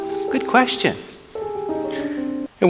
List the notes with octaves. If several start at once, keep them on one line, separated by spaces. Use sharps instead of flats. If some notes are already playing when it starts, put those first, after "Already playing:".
Already playing: E4 G4
G#4
A4
A4
G#4
G4
D#4
C#4
D4
C4